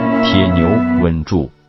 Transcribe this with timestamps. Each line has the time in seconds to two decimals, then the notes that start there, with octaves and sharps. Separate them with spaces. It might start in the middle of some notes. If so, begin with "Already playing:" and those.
Already playing: A#2 A#3 C#4 E4
0.13 E5
0.51 F#2 E3 B3 E5